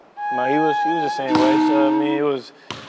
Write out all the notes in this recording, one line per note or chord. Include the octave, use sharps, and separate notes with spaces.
G#5
D#4 A5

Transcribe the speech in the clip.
you know, he was he was the same way. So I mean, it was